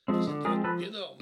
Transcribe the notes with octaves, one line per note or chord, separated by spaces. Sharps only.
F3 G#3 C4
D3
F3 G#3 C4 G#4 A#4
F3 A4 B4